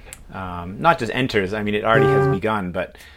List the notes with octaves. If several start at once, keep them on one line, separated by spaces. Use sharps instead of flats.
C#3 G4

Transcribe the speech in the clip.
Um, not just enters. I mean, it already has begun, but